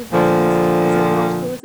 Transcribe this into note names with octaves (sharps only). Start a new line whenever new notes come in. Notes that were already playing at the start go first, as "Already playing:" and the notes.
A#2 D3 F3